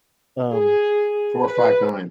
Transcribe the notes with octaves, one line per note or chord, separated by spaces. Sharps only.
G#4
B4